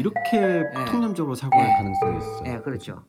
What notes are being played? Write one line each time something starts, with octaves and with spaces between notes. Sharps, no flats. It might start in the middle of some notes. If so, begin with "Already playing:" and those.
F5
D5
D6
G5
A4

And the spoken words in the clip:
이렇게 예. 통념적으로 사고할 예. 가능성이 있어요. 예, 그렇죠.